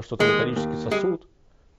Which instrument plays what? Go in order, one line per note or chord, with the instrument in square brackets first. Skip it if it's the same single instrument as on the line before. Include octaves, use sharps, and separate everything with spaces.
[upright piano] D#2 [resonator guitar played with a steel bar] G#3
[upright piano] D#2
[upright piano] G3 [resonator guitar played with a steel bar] G#3